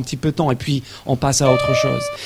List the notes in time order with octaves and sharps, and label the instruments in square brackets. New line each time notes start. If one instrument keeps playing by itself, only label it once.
[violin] D5 [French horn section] D#5